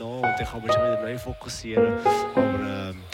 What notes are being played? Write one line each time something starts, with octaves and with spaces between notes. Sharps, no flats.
F#5
D#5
A#3
G#4
C4